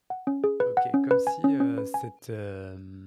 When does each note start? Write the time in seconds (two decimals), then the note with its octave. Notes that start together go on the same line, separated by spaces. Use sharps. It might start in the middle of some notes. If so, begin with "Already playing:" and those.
0.10 F#5
0.27 C#4
0.44 G#4
0.60 B4
0.77 F#5
0.94 C#4
1.11 B4
1.27 G#5
1.44 C#4
1.60 C#4
1.78 B4
1.94 G#5